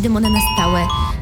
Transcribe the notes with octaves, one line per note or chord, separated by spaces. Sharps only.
B5
A5
B5
C6
D6